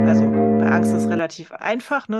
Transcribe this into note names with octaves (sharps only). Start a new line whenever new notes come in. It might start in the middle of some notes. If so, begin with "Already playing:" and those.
Already playing: A2 D4 G4 A#4 F5
A2 D4 G4 A#4 F5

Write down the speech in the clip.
Also bei Angst ist es relativ einfach, ne?